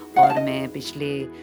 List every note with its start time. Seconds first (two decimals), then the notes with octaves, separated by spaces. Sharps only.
0.16 F#5
0.23 F5
0.30 A5
0.36 D#5